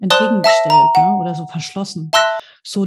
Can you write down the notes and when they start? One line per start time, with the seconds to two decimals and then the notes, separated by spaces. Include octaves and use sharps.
0.10 C5 D5 A5 C6 D#6 F#6
0.44 E5 A5 E6 A#6
0.70 A#5
0.95 F#5
2.13 E5 A5 C6 E6 F#6 A#6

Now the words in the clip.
entgegengestellt ne? oder so verschlossen. So